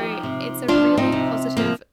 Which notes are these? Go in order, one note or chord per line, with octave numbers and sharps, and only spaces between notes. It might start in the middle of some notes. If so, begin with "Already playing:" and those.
Already playing: F3 D#4 G4
C3
F3 D4 F4
C4 D#4
C3
F3 A#3